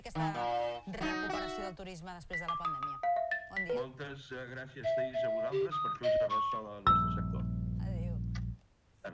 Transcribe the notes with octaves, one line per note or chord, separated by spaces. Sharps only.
D#3
A#2
F#3 D#4
F#4 E5
B6
D6
D#6
D#6
F5
E5
A6
B6
B4
E5
E5
G4
D#6
D#5
C#6
A#1 G2 E6